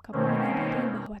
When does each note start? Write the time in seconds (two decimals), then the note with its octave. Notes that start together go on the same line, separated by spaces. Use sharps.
0.12 B2 D#3 A#3 C4 C#4